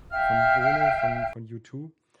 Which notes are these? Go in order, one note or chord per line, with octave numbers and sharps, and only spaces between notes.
E5 F5 G5 F6